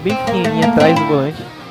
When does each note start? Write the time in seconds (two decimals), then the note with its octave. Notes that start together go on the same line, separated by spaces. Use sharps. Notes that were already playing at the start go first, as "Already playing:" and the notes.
0.10 C4
0.27 A#3
0.44 A3
0.62 A#3
0.80 C4
0.96 E4